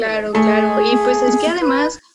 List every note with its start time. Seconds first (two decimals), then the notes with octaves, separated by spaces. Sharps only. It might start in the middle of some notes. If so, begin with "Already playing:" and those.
0.35 A3 G#4
1.61 B4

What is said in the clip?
Claro, claro. Y pues es que además